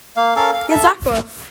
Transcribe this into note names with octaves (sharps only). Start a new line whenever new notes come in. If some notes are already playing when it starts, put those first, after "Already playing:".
A#3 F5
C#4 A4 A#4 F5
F5
A4 E5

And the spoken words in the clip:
Ja, sag doch.